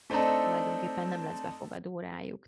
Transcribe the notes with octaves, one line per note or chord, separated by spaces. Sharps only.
A3 C4 D4 D#4 A4